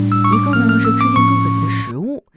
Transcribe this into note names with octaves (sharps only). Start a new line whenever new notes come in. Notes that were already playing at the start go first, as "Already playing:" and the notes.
Already playing: A2 G3 D4
E6
C#6
D6
A2 F3 A#3 C#4 F6
F6
E6
D6
A2 F3 C#4 C#6